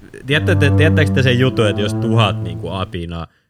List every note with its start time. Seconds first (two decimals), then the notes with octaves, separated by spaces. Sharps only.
0.30 G2
1.31 A2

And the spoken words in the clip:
tiedätte, tiedättekö te sen jutun, että jos tuhat niinku apina